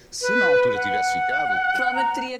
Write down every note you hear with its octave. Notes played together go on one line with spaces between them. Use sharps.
B4
F#5
A#5